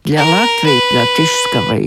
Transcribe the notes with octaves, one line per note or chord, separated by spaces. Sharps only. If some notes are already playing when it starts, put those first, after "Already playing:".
A#4
B4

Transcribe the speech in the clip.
для Латвии, для латышского